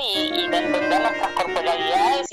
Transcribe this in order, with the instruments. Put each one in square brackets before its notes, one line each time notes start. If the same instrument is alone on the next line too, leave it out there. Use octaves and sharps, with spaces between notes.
[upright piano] D#4 [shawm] C#5
[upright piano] F4
[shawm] C5
[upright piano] D#4
[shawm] A#4
B4
[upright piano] D4
[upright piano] D#4 [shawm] C5
[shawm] A#4
A4
[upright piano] F#4 [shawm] A#4
[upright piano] G4 [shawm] G#4
[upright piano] G4 [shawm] A#4
[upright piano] F4 [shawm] B4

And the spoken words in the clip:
y, de entender nuestras corporalidades